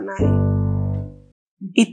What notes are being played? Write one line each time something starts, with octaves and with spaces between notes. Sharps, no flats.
G1 D3 D4